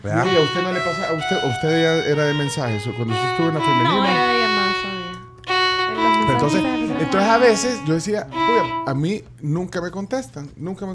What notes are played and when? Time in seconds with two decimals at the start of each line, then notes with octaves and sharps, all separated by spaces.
0.24 F#4
0.72 E5
1.19 F#5
1.67 F#5
2.14 A#4
2.62 G#4
3.10 F#4
3.58 E4
4.05 F#4
5.47 F#4
5.95 E4
6.43 D#4
6.90 C#4
8.33 E4